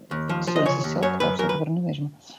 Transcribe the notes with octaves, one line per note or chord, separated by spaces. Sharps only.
D#2
F3
F3
D#5
C#3 C#5
D#2
F#2 C#5
F#2 B4
F#2 A#4
B4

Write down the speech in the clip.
de Segurança Social, que acaba por ser o Governo mesmo.